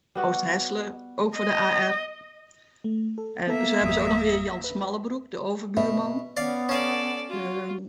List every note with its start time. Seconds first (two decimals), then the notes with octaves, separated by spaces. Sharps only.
0.15 G3 B3 F#4
1.36 D#5
2.84 A3
3.18 A4
3.47 A#3 B3 A4 E5 A#5
3.82 G#1 F2 D#6
4.64 B4
5.77 B2 E5
6.37 B3 C#4 D5 F5
6.69 C#4 A4 D5 F5
7.30 F4 F#4